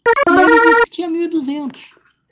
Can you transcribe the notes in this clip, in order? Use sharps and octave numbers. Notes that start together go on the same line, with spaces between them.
A#4
C#5
F4
F#4
A#4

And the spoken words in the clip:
E ele disse que tinha 1.200.